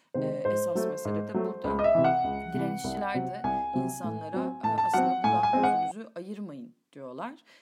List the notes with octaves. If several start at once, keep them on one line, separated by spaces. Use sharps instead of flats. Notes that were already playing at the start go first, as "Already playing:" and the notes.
C3 D#3 G#3 C5
G#2 C5
F#3 A3
G#2
F#3 A3
C#2
D#5
E5
C3 E3
F#5
C#2
C3 E3
C2
C3 F#3 C4
C2 G#5
C3 F#3 C4
A2
F#3 C4
A2 A5
A5
F#3 C4 F#5
A2 G#5
G#5
G#3 C4
F#5